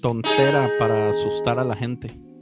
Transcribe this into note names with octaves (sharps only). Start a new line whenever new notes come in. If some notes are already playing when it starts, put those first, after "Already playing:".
D#4 G#4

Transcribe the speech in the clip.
tontera para asustar a la gente,